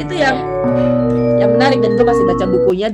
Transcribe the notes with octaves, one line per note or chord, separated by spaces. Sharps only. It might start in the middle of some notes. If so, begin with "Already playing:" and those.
Already playing: D3
F#5
F#4
C#5
B2 D5
E4
A#4
D5
A#4
C#4
A#4
A#4
C#4
E4
B4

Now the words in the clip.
itu yang Iya. yang menarik dan gue masih baca bukunya